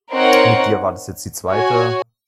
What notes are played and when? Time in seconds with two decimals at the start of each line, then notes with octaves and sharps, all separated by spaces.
0.11 C4 D#4 A#4 C#5 F#5
1.52 F#4 C#5 G#5